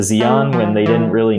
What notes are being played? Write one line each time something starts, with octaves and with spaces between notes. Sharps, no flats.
A3
F3
E3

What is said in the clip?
Xeon when they didn't really